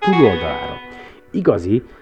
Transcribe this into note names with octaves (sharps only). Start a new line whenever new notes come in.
G#4
F#4
B3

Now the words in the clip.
túloldalára. Igazi,